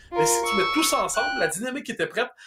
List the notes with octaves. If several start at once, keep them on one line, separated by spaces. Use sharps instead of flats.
F4 A#4
C#6 E6
G5 F#6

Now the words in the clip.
Mais si tu mets tout ça ensemble, la dynamique était prête